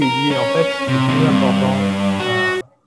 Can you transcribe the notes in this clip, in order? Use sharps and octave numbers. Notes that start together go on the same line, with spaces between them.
A#4
C#4
C3
D#2 C3
G2
F#4